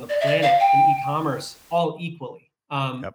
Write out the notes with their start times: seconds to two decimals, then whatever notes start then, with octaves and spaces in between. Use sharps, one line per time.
0.09 D5
0.21 E5
0.26 D5
0.42 F5
0.60 G5